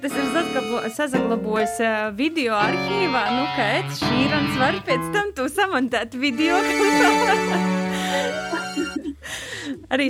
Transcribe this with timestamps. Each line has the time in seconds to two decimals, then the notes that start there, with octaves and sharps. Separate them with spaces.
0.10 D1 C#3 A3 A4 F#5 D#6
1.14 F#3 C4 A#4 C5 D5
1.56 A4 F5
2.61 C#3 F#3 D5
2.88 A#3 A#4
3.26 C#3 F#5 E6
4.02 C2 G#2 D3 G3
4.89 E3 C6
6.29 D4 A4 A5 B6 C#7 D7
7.11 F#3
7.89 F#5 G6
8.26 F6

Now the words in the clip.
tas ir saglabājis video arhīvā. Nu, ka Eds Šīrans var pēc tam to samontēt video klipā. arī